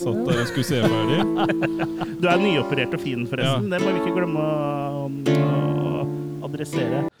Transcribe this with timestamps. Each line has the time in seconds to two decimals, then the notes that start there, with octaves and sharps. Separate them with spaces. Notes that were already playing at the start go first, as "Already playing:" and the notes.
Already playing: F3 C#4
0.83 E3 A3 E4
2.30 G3 C#4 F4
3.78 A3 C#4 E4 A4
5.26 D3 A3 C#4 F4
6.73 E3 G3 D4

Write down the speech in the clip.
satt der og skulle se ferdig. Du er nyoperert og fin, forresten. Det må vi ikke glemme å, å, adressere.